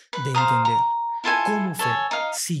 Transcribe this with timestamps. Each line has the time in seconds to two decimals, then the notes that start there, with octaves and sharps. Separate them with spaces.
0.13 B4
0.35 C5 F5 A#5 D#6
0.65 A#5
1.24 E4 F4 A4 G#5
1.79 A4 C#5 G#5
2.11 D#4 F5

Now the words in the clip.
de entender. ¿Cómo, Fer? Si